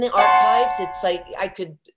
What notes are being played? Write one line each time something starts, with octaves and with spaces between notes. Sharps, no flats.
C#5 F#5 A5 C6